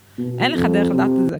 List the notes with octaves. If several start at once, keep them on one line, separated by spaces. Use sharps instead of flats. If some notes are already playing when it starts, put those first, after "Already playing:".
B2
F2
C3